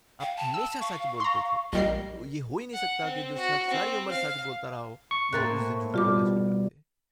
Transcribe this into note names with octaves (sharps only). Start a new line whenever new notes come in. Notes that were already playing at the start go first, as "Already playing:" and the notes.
F5 G5
A5
E6
F5 C#6
A#5 C6
A#1 G3 A#4 D#5 C7
F#5
C4
F#4
C4
F5
C#6
A2 A#3 C4 F#6 A6
B2 G3 F4 G4 D6